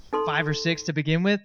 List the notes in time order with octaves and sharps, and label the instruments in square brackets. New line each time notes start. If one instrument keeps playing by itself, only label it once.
[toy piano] D#4 A4 C6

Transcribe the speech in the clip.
five or six to begin with.